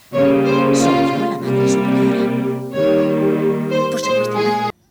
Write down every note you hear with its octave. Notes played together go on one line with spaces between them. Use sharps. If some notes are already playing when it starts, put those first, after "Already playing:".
C#3 G3 A#3 C#5
C5
F4
C3 G3 A#3
D#3 G3 A#3 C#5
C5
A#2 G#3 C5
G#4